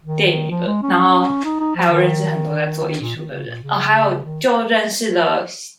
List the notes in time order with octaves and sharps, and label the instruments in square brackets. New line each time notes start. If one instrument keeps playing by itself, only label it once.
[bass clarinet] D#3
F3
G#3
C#4
D#4
D#4
F3
D#3
D#3
A#2
D#3
C#3
A#2
C#3
D#3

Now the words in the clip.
电影理论，然后还有认识很多在做艺术的人哦，还有就认识了